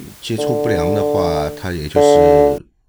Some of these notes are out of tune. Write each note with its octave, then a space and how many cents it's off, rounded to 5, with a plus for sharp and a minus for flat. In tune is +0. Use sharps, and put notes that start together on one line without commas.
D3 +5
D3 -20